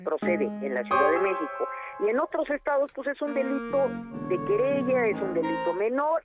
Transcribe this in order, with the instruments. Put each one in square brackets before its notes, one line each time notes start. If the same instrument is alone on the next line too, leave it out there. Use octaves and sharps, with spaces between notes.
[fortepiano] G#3
[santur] G4 C5 C#5 [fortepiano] G5 D#6
[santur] E5 G#5
[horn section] A#3
[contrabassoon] F#1
[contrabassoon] E1 [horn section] D3 C#5
[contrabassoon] B1
[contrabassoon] A1 [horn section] D#3 G#3
[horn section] A#4 C5 A#5